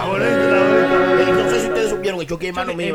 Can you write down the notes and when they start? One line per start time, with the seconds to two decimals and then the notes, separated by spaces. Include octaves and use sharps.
0.18 C#4 F#4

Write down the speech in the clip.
bonito, está bonito, está bonito. Y No sé si ustedes supieron que Chucky es hermano El mío.